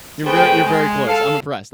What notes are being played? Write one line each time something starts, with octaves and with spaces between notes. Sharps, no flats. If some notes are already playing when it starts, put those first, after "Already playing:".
A3 C4 G#4 B4 G5
G#3
A4 F5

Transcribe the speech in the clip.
You're very you're very close. I'm impressed.